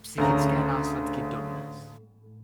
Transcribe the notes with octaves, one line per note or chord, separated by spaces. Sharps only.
D2 C#3 A#5